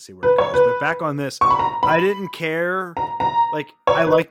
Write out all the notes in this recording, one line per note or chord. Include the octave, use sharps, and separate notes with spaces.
B4
C#5
B4
C#6
B5
A#5
B5
A#5
A#5
C#5
B4